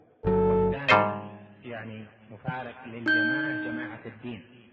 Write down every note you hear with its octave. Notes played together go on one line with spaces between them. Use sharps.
G1 F#3 A4
G#2 G3 A4 C5 D#5
D#4 G6